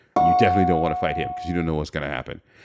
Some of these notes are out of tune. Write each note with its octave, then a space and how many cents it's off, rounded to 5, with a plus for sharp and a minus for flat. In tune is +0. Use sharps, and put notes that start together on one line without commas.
F#5 -30 C#6 +5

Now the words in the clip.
and you definitely don't want to fight him because you don't know what's gonna happen.